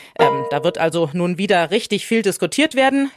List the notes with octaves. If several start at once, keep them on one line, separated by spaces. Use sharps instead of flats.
A#4 D#5 F5 G#5 B5